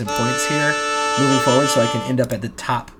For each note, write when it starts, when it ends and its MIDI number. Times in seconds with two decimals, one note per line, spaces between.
0.08 2.14 62
0.08 2.14 69